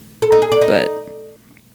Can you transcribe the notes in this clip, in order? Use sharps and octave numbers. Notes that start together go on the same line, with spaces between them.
A4
D#4
G#4
D5
D#4